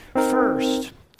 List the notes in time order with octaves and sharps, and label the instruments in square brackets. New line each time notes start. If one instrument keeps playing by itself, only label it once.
[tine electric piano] C4 D#4 A#4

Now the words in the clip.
First,